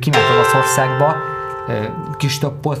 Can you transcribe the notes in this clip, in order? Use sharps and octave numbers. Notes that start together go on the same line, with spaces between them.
G4 A4 A#4 C5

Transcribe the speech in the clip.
kiment Olaszországba, kis toppolt,